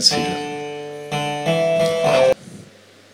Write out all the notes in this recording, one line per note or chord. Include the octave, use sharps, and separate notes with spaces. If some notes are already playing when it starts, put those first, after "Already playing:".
D3
D3
E3
E3
D3
C3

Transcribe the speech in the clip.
Ziele. Wow.